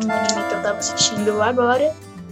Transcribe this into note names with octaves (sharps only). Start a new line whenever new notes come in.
A3 F5 A5
E4 D5 F5
A3
E4
A#3